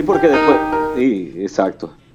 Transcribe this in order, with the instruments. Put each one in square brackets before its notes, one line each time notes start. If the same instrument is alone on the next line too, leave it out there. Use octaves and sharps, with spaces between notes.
[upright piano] G4
[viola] D#4 [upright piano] A#4
[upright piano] G4
A#4